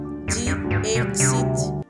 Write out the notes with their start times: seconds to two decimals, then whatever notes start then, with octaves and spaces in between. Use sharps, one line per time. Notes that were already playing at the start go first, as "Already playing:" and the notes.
Already playing: D2 D4
0.09 D3
0.28 F2 G3
0.46 F2 D4
0.64 D2
0.71 G2
0.82 D3
0.95 B2
1.02 G3
1.20 C3 D4
1.38 D2
1.57 D3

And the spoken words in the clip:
di exit